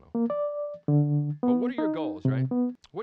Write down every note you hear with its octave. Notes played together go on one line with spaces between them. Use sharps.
A#3
D5
D3
B3
D#4
C3
B3